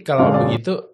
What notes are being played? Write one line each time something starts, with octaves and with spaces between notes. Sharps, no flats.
G#1 F#2 D3 G#3 F5
D5